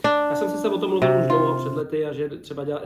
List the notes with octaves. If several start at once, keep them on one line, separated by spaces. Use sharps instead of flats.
D4
C3
F4